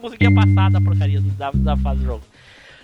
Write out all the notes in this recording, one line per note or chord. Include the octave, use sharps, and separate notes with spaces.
G2 C7
C2